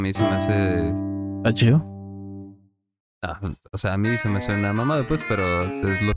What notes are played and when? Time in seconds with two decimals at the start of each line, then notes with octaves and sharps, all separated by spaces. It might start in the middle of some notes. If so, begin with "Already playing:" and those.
0.15 G2 E4
4.05 D#4
4.27 B2
4.49 D#4
4.76 D4
4.93 A2
5.08 D#2
5.20 F4
5.39 A4
5.60 C#3
5.87 D#4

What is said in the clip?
mí se me hace Está chido. Ah, o sea, a mí se me hace una mamada, pues, pero es lo